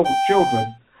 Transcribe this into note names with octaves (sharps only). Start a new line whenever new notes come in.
G5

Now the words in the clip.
children